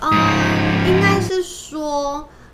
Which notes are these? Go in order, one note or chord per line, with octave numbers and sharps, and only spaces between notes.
G#2 F3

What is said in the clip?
嗯，应该是说。